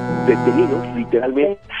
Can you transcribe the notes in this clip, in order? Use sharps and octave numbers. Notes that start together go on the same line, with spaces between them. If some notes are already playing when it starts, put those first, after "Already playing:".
Already playing: B2 F#3
E3
F#3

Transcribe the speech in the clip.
detenidos literalmente